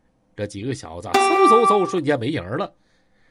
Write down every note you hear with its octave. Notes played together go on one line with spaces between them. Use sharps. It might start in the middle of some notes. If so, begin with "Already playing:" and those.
G4
D6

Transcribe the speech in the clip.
这几个小子嗖嗖嗖，瞬间没影了。